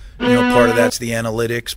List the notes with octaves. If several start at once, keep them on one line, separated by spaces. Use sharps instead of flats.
B3